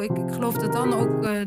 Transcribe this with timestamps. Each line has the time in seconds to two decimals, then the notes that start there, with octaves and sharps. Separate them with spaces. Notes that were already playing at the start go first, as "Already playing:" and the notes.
Already playing: C5
0.10 C3 F3
0.55 C3 D#3 A#4
0.70 A#4
0.84 G4
1.00 C3 D#3 G#4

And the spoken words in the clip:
Ik, ik geloof dat dan ook